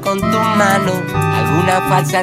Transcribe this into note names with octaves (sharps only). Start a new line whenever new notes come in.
A2 F3 A3 D#5 E5 C6
A#2 F3 B4
G2 D#3 E3 G4 A5 D#6
D3 C#4